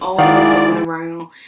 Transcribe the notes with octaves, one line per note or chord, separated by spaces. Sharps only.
D#3 G#3 E4 D5 F5 F#5